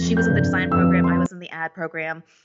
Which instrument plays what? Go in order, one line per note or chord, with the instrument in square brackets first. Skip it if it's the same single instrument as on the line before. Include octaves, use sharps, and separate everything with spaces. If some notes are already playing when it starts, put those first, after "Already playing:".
Already playing: [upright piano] F2 A#6
G6
D3
F2 E6
C6